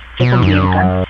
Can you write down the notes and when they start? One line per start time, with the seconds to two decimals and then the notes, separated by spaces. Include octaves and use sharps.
0.20 B2
0.43 F#2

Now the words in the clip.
se conviertan